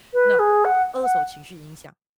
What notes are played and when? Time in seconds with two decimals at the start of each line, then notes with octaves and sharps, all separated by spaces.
0.13 B4
0.39 G#4
0.65 F#5
1.03 F#5